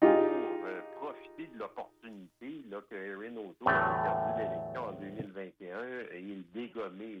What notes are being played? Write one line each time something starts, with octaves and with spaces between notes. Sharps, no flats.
D#4 F4 G4 G#4
E2 A2 D3 F#3 G3 A3